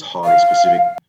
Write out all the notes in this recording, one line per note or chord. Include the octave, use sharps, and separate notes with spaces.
F5